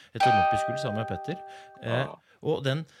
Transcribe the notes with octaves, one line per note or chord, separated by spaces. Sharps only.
G4 D#5